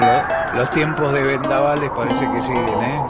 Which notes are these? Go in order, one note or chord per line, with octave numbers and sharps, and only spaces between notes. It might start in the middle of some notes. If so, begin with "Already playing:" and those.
F#5
E5
A4
F4
D#4
G2
C4
E3
A3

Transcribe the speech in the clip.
lo- los tiempos de vendavales parece que siguen, ¿eh?